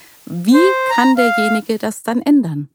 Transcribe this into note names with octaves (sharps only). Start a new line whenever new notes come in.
C5
A#5
F5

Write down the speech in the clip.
Wie kann derjenige das dann ändern?